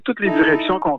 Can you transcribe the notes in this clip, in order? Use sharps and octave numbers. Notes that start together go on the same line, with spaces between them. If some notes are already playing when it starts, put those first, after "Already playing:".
D#4 E4 A4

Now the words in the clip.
toutes les directions qu'on